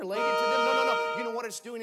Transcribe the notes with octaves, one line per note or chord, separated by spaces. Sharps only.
A#4 D#5